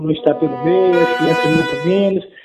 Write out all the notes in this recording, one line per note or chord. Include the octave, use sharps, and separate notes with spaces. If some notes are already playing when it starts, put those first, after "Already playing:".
B3
B4